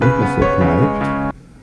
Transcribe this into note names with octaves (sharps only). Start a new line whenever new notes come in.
C#3 B4
B3
B3 C#5
C#3
G#3
C#3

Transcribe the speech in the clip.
wirklich so bleibt